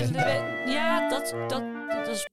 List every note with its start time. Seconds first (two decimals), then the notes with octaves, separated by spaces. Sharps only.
0.18 F#5
0.25 A#2 E5
0.46 A#2
0.67 A#3
0.89 D4
1.10 A#2
1.32 A#2
1.54 A#3
1.74 D4
1.89 E5
1.96 D3 D5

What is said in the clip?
in de week. Ja, dat, dat, dat is